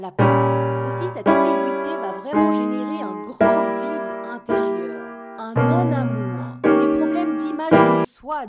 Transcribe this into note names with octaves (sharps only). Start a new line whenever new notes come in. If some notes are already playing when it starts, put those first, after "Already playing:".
A#2 G3 C#4
G3 C#4 E4
G#3 D#4 G#4
G3 A#3 E4 A#4 E5
A#3 E4 G4 A#4
B2 A#3 C#4
D#3 A#3 C#4 G4 C#5
E3 G3 A#3 E4 G4